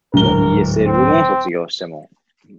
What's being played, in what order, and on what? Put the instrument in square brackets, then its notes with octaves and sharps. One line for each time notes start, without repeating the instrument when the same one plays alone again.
[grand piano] D1 G#2 G7 [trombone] A#4
[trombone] C4